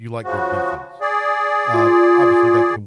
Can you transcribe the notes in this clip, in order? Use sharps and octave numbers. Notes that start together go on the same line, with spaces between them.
C#3 F3 F#4
G#4 D5
F4